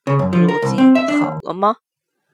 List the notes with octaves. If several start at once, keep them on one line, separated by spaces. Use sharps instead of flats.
C#3
F#2
F3
A#4
C2
C4
E5
D4
D#2